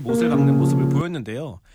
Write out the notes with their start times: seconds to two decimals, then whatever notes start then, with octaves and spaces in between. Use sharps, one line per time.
0.09 A#3
0.33 C#3
0.59 F3